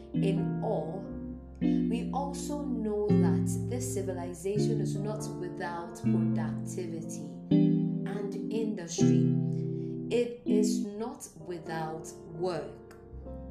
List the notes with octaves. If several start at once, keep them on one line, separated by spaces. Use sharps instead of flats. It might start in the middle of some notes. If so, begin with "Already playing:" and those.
E3 B3 D4
F3 B3 D4 F4
A2 F3 C4 G4
D3 A3 D4 F4
B2 A3 E4
E3 G3 B3 D4 G4
C3 E3 B3 E4 G4
G3 B3 E4